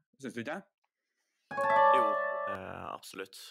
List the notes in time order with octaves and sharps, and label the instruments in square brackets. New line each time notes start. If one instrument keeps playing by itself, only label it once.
[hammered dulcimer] G#5
C#5
A5
E5
D5